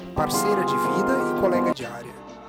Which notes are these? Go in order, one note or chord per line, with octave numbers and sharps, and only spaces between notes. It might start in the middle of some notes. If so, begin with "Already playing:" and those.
D3 G3 B3 G4
F4 G#4
G#4
G4 B4
G4
F4 G#4
C3 D#3 B3 F4
G4
B2 G3 C4